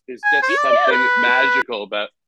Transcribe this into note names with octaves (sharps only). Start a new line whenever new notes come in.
G#5
C5
C#5
D5
B4